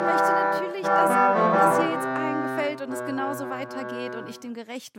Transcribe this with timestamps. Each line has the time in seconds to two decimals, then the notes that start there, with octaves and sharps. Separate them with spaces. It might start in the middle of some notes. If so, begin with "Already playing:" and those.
Already playing: E3 G3
0.83 E3 G3
1.08 G3 B3
1.34 F3 A3
1.52 E3 G3
1.68 C3 E3
1.87 C3
2.89 B2
3.15 B2
3.41 B2
3.67 B2